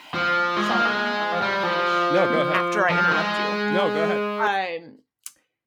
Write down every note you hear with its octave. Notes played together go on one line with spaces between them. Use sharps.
F3
G#3
A#3
G#3
F3
G3
F3
F3
G#3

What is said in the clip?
sorry, I'll let you finish. No, go ahead. After I interrupt you. No, go ahead. Um